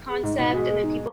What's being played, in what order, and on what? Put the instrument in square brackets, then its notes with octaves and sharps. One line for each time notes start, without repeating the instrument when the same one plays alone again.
[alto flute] G#4
[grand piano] G#2 [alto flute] D#4
[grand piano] B2 [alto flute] D#4
[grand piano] G#3 [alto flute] F#4
[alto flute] G#4
D#4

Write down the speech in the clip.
concept, and then people